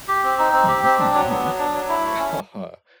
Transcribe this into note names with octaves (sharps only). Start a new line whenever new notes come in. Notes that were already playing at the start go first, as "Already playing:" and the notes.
G4
C4
D#4
C4
G4
C4
D4
F#3
B3
F#3
D4
F#3
E4
A3
C#4